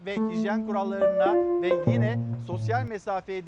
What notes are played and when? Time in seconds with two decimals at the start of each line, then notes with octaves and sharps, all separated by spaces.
0.17 A3
1.01 D5
1.26 F4
1.71 C5
1.87 A#2
2.52 A2